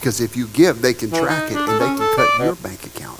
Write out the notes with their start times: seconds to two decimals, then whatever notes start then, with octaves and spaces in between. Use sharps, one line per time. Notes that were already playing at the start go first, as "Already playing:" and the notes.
1.12 E3
1.29 D#4
1.53 D4
1.67 A4
1.80 C#4
2.00 A4
2.18 D5
2.39 B2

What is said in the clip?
Because if you give, they can track it and they can cut your bank account